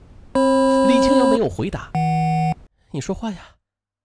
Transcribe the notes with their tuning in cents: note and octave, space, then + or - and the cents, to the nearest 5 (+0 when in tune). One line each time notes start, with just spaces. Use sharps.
C4 +20 C5 +45 B5 +0
E3 -40 F#5 +0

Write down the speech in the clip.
李清扬没有回答。你说话呀！